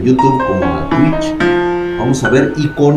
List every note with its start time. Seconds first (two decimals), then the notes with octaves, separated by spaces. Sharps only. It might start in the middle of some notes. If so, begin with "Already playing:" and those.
0.19 A#5
0.40 C5
0.62 C#4
0.91 E3
1.12 D#4
1.40 F3
2.25 F#6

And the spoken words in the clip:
YouTube como a Twitch, Vamos a ver, y con